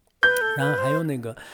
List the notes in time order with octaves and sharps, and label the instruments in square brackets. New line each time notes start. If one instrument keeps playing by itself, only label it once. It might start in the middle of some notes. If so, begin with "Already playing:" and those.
[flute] B4 [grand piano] G6
[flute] A4
B4
C5